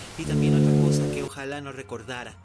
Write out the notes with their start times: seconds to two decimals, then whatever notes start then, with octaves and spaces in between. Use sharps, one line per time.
0.23 D2